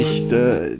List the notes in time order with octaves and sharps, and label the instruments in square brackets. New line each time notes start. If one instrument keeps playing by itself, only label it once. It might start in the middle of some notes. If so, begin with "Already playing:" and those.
Already playing: [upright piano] D#3 A#4
G#3